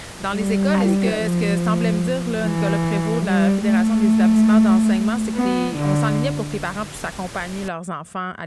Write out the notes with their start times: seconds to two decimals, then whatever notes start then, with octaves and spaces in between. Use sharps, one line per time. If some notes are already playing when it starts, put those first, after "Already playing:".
0.32 G3
1.16 F3
2.42 E3
3.25 G3
3.67 A3
5.34 B3
5.76 D3